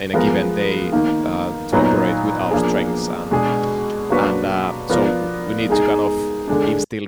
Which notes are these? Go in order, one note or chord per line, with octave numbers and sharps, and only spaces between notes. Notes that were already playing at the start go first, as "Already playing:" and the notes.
F3 G#3 B3 F4 A#4
D#3 A#3 D#4
A#2 F#3 B3 D#4
F3 A#3 D4 G#4
B2 G#3 D4 G#4
F#3 A#3 D4 F#4 B4
F3 B3 F4 A#4 D5
G#3 D#4 G#4
D3 G#3 D4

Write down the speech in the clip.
in a given day uh, to operate with our strengths. And and uh, so we need to kind of instill